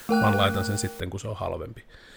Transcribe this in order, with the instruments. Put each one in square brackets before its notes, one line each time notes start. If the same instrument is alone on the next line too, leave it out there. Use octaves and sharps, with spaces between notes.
[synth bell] A3 A#4 G5 F#6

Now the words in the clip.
vaan laitan sen sitten, kun se on halvempi.